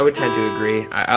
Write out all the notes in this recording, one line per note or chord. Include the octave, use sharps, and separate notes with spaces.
E4 G4